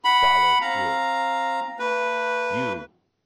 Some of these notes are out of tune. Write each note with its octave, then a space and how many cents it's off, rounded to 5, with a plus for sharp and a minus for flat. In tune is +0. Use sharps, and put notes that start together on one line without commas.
F#5 +0 B5 +0
C4 +25 F5 +0 A#5 +0
A3 +45 B4 -5